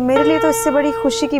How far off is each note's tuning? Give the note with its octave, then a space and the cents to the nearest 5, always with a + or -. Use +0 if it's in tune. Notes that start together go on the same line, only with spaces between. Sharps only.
A#4 -45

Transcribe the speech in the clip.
मेरे लिए तो इससे बड़ी खुशी की